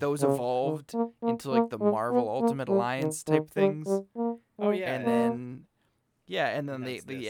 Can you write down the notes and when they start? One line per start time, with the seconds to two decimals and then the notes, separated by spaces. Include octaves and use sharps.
0.20 C#3
0.65 D#3
0.94 A#3
1.23 A#3
1.52 A#3
1.81 G#3
2.11 B3
2.40 A#3
2.69 G3
2.99 D#3
3.29 D#3
3.58 G3
3.87 G3
4.17 A#3
4.60 G#3
5.04 A#3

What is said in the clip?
those evolved into like the Marvel Ultimate Alliance type things, Oh yeah. and then yeah, and then And the that's the.